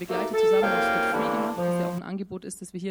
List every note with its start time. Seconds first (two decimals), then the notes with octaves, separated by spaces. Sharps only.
0.08 A3 A#3 D#4 F#4 G4 A4
0.33 A4
0.62 C2 F#2 A#3 C#5 F5 G5
1.13 G2 D3 E3 A#3 D4 E4
1.57 F3